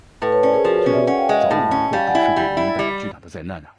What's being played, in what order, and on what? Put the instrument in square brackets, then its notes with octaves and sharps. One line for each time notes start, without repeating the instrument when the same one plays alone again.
[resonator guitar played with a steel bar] A2 [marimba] A4 B4
[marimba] B4 C#5
[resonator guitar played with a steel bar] C#4 [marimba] C5 D5
[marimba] G#4 A#4
[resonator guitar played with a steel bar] F3 [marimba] F#4 G#4
[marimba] B4 C#5
[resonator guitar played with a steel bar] C#4
[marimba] D5 E5
[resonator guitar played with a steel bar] C#4 [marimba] F#5 G#5
[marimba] F5 G5
[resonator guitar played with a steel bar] G#3 [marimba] E5 F#5
[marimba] D#5 F5
[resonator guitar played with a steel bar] A2
C#4
[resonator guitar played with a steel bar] G3 [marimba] F5 G5
[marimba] F#5 G#5
[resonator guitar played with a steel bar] E4
[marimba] F#5 G#5
[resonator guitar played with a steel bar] G3
E4
G3